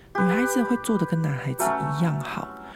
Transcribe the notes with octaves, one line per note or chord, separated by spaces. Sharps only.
G4 B4
F#3 A3 C#4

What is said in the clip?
女孩子会做得跟男孩子一样好。